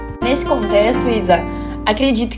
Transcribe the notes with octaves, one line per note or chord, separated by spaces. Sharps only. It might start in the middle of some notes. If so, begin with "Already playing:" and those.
Already playing: D4 G4 A#4
C3 G3 A#3 F4
F4
G4
F4
D4
G2 F3 A#3 C4
D4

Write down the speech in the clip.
Nesse contexto, Isa, acredito